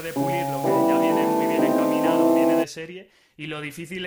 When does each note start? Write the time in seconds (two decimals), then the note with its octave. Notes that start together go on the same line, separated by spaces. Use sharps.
0.16 C#3
0.64 E3 G3 B3
1.10 A3
1.58 C4 D#4 G4
2.04 E3